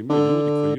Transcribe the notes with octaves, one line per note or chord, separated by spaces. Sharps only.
D3